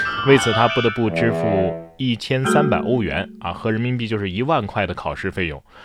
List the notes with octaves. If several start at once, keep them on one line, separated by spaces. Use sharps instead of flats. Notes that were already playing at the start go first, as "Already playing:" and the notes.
D6 E6 F6
F#6 G6 A6 C#7 F#7 G7
D6 D#6 F#7
F#6 G6 D7 E7 F#7
E2
G3 A3 F#4 G#4 A4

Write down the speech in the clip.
为此，他不得不支付。一千三百欧元啊，合人民币就是一万块的考试费用。